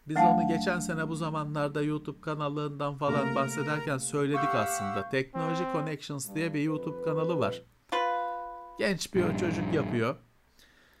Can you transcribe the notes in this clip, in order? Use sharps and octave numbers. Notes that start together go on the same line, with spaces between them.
D2 F#3 A3 F5 F#5 A5
C3 A3 A#3 A#4 A#5
G4 F5 F#5 C#6 E6 G6
C4
G2
F2 B4
F4 B4
A#1 G2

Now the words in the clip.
Biz onu geçen sene bu zamanlarda YouTube kanalından falan bahsederken söyledik aslında. Technology Connections diye bir YouTube kanalı var. Genç bir çocuk yapıyor.